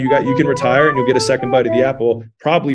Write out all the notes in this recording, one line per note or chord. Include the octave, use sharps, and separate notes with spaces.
C#3 E3 B3 A4 A5
B4 B5
B4 B5
B5
C#5 C#6
D5 D6
B4 B5
A4 A5
G4 G5
E4 E5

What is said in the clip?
You got you can retire and you'll get a second bite of the apple, probably